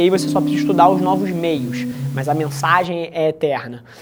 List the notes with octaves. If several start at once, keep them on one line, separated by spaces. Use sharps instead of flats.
D#3 C4 D4
C3 B3
C#3